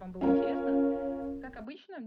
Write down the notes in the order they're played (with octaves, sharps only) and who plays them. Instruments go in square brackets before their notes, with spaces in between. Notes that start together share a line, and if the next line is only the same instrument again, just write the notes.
[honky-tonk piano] C#4 F4 A#4 C#5